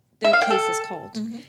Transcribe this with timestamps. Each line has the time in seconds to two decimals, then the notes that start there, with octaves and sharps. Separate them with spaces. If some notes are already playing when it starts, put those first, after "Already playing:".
0.24 E5
0.33 F5
0.42 G5
0.51 A4